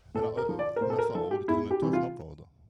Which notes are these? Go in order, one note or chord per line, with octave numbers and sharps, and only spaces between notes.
A2 A4
A#4
F3
D5
A#4
A2 C5
A4
A#4
F3 A4
G4
E2 E4
G4
C3 E3 G3
F4